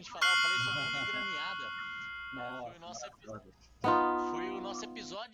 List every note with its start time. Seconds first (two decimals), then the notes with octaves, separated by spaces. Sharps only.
0.21 C#6 F6 F#6 C7 F#7
3.84 B3 D#4 F4